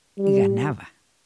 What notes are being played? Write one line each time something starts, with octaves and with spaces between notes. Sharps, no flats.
G3